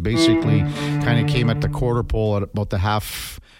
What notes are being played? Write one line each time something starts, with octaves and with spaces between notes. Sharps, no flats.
E3
D3
D3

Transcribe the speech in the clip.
Basically, kind of came at the quarter pole at about the half